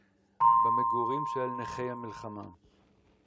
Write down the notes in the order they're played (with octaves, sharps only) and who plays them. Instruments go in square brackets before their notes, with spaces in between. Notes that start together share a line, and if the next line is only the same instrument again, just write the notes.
[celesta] A#5 C6